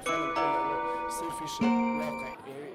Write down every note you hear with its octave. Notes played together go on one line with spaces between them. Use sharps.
C4 E4 B4 D6 C#7
E4 D5 F#5 A#5
A#3 A#4 C5 F#5 D7